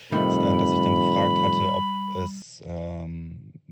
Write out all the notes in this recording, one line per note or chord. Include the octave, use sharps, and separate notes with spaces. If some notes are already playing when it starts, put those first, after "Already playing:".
F2 A2 C3 D#3 G3 B5